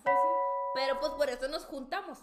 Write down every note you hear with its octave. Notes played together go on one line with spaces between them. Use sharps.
C#5 F#5 B5 B6